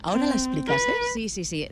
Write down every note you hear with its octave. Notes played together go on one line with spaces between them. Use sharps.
C4
B4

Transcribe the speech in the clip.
Ahora la explicas, ¿eh? Sí, sí, sí.